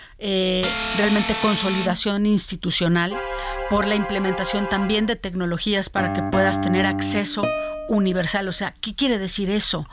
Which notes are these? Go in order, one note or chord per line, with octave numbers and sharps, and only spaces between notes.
A3 F5
G4 C5 F5 G#5 B5
G2
G2
D#5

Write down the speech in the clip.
eh, realmente consolidación institucional, por la implementación también de tecnologías para que puedas tener acceso universal. O sea, ¿qué quiere decir eso?